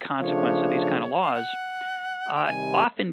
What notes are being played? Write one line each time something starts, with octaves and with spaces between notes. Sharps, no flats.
C#3 F3 A3 D4 C#5
F5
F#5
G5
C3 D#3 G3 G#5